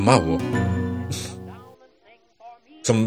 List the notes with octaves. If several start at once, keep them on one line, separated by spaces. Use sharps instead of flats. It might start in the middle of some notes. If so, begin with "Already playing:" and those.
C4
B2 D4
F#2 A#2 B3 A6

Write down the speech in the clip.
mało. Są